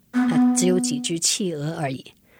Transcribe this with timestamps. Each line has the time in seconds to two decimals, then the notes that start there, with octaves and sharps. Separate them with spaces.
0.14 B3
0.31 B3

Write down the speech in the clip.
啊，只有几只企鹅而已。